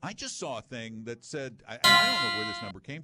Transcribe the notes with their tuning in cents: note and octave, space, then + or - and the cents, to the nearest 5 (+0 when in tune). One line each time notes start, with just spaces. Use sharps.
F4 -10 B5 +0